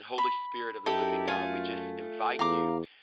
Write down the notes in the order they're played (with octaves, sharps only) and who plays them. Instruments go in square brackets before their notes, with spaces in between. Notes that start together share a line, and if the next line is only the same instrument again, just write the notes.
[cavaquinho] B5
[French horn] F#2 [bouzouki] D#4 E4 G4 [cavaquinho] A4
[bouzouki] A3 F4 G#5
[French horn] E2 [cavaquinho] F5 A#5 D6